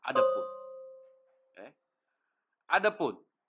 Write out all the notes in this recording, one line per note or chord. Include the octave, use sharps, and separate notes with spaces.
C5 C#5 C6 D#6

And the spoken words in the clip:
Adapun. Eh. Adapun